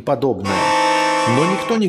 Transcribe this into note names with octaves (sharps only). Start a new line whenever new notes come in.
E3 C4 D#4 A5 C#6